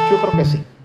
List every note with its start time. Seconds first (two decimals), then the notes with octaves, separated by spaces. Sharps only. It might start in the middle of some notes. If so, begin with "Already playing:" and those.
Already playing: E3 A4
0.33 E3
0.44 D3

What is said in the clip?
Yo creo que sí.